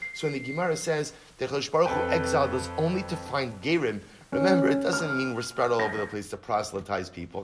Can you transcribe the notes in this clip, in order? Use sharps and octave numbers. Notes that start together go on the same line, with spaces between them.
C7
F2 A4 B4 G5
C#4
F6
A#6